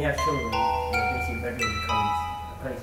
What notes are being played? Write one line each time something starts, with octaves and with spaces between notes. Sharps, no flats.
E5 C6 C7
B4 G5 A5 A#5
F#5 F6 D7
E6 B6 D7 E7
G#5 B5 D#6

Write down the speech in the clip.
you have children, your basic bedroom becomes a place